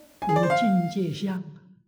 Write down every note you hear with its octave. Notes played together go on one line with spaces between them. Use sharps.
G#5
G#4
D5
C5
F5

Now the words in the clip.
有境界相，